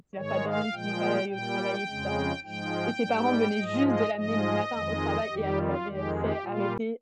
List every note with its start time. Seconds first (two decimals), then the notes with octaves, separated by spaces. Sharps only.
0.15 G#2 D#3 G#3 C#5
0.45 F5
0.72 A#2 F3 G#3 G5
1.29 A#2 G3 G5
1.86 F2 C#3 G#3
2.43 G#2 F3 G#3 G5
3.01 G#2 G3
3.58 G#2 F3 G#3 D#5
3.87 D#5
4.15 G#2 F3 G#3 D#5
4.72 F2 D#3 G#3
5.29 F2 D#3 G3 G4
5.58 F4
5.86 F2 D#3 G#3 G4
6.15 G4
6.43 A#2 G3 F4